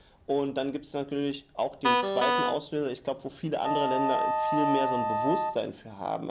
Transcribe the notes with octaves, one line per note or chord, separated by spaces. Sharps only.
B3
G3
B3
D#5 A5